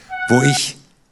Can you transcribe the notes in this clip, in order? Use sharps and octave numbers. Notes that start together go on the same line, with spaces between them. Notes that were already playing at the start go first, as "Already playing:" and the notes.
F#5